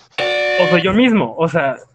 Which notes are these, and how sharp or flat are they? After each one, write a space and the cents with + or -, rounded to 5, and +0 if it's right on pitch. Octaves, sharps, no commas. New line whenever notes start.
F#4 -30 D5 +0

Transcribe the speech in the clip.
O soy yo mismo, o sea,